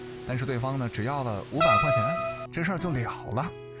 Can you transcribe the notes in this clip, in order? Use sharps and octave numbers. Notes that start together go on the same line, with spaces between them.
E5 D#6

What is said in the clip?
但是对方呢，只要了五百块钱，这事儿就了了。